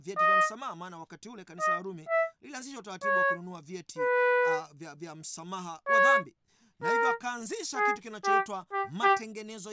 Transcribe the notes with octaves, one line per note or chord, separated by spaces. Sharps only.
D#5
D#5
E5
C#5
B4
C#5
A#4
G#4
G4
G4
G4